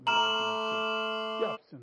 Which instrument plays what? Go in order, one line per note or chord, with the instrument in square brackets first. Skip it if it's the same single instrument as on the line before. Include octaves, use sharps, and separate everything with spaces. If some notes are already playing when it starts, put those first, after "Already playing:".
[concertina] A3 C6 D6 [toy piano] A#5 [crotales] F6 E7 F#7